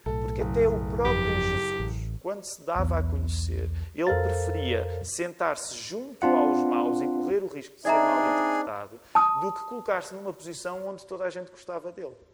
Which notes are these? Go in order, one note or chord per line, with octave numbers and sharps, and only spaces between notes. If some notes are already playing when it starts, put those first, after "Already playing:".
B1 A2 A4
F#1
G1 F2 G4
A1
B1 E2
F2 A4 A#4 C5 F5 A6
C4 D4 F4 F#5
C4 D4 D#4 G#4 D5 E5 A#5
A5 D#6